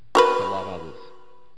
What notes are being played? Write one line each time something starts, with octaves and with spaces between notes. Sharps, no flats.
F#4 A#4 B4